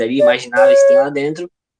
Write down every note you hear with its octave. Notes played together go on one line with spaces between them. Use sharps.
D5
C#5